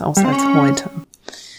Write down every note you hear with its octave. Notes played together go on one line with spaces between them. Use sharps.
G3
C4
C#4